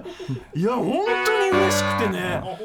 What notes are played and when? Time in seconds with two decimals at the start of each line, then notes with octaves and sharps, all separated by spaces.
1.06 B3 F#4
1.52 G2 D4 C#5 D5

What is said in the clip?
いや本当に嬉しくてね。